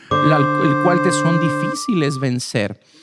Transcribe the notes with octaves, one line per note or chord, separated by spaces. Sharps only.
D3 C5 D6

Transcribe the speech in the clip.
el cual te son difíciles vencer.